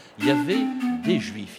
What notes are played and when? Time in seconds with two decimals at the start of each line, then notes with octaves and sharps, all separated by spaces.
0.21 D4
0.51 C4
0.80 B3
1.03 A3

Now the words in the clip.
il y avait des juifs.